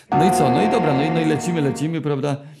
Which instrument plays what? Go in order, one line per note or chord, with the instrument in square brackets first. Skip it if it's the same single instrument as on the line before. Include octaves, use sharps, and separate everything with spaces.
[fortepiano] E2 B2 [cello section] D#3 A#3 [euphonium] F3 [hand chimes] F#5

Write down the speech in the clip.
No i co? No i dobra, no i, no i lecimy, lecimy, prawda?